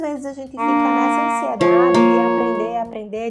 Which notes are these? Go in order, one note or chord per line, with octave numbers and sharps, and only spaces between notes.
A#3 D4
F3 F4 C#5
A#3